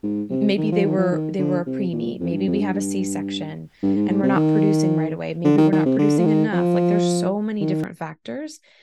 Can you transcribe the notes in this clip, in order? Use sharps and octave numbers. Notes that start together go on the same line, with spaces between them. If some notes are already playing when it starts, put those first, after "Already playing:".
G#2
C3
D#3
F3
D#3
F3
D#3
D3
C3
A#2
F2
G2
F2
G2
G2
G2
G#2
G#2
C3
D#3
D3
D#3
D#3
C3
D3
F3
D#3
F3
D#3